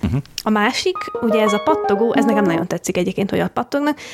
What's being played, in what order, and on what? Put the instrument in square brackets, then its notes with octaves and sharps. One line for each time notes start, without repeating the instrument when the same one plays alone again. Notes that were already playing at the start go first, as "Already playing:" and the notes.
[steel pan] D#6
A#4
D#5
C#6
G#4
G5
D5
C#4
C#5
E4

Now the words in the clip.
Uh-huh. A másik, ugye ez a pattogó, ez nekem nagyon tetszik egyébként, hogy ott pattognak,